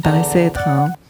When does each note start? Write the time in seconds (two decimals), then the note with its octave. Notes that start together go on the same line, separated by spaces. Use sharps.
0.03 E2 D3 A#5
0.56 D5 F#5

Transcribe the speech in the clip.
paraissait être un